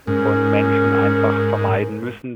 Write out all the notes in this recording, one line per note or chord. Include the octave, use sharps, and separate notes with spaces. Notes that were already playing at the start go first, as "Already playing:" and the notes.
G#2 C#4 A#4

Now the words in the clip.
von Menschen einfach vermeiden müssen,